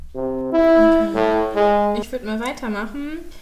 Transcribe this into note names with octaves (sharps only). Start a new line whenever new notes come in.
C3
E4
A2
G#3